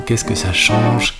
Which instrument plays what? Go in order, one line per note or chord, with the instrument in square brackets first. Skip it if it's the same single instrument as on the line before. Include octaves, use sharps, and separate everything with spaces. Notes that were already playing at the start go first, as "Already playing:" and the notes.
Already playing: [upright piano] G4
[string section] D#3 G3 A#3
[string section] G3 C4 F#4 A4 [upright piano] D#4
[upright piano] D4